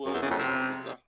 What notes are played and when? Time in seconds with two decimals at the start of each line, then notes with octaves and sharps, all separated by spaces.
0.06 F#2
0.14 E2
0.22 C#3
0.30 F2
0.39 C3